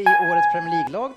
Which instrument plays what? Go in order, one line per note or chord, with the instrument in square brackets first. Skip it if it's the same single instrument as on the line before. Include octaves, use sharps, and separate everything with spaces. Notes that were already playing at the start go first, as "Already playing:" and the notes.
[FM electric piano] G#5